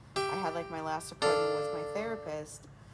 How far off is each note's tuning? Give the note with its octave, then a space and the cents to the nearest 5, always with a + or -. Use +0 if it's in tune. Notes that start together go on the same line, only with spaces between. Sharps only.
G4 +0 E5 +30
D4 +0 A4 +0 F5 +0